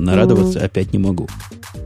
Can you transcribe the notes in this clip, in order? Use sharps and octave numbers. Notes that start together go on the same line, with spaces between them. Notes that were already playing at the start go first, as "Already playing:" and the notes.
F#3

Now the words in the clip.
Нарадоваться опять не могу.